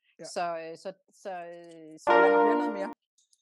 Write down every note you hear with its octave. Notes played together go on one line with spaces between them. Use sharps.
D4 F4 A#4